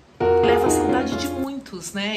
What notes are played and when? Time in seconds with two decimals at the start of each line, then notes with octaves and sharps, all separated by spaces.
0.20 F2 F#4 A#4
0.43 F2 F4 G#4
0.66 F2 D#4 F#4
0.89 F2 C#4 F4
1.12 F2 C#4 F4